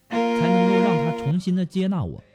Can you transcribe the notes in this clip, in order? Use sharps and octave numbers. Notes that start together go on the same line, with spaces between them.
A#3 F4 A#4